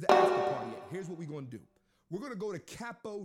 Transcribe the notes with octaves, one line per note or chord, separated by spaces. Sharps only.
G3 F#4